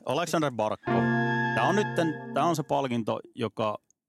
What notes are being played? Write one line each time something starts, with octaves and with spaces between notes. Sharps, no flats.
C3 A#3 F4 A5 G#6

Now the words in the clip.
Alexander Barkov. Tämä on nyt tämä on se palkinto, joka